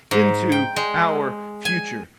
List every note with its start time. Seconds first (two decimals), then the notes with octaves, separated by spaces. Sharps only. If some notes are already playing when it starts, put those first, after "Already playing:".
0.11 G#2
0.52 G5
0.76 G#3
1.65 G#5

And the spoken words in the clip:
into our future.